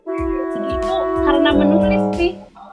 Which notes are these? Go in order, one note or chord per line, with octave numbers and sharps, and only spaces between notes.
E4 F#4
G#2 G3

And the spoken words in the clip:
Itu karena menulis sih